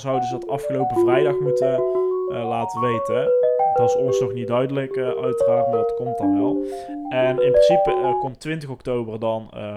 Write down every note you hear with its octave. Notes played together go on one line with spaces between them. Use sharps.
F#5
F4
A4
D5
F#5
F4
F#4
F#4
B4
E5
F#4
F#4
C#6
C#5
F#5
A#5
C#6
C#5
B4
B4
D#5
G5
B4
B4
G4
G4
B4
D#5
G4
G4
A#4
A#4
C#5
F5
A#4
A#4
F5
D4
G4
C5
F5
D4
G5
F#4
B4
D5
G5
F#4
G#5